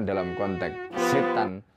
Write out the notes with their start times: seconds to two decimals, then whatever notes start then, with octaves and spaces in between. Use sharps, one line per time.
0.14 F#4
0.93 F3 B3 G4 B4 C5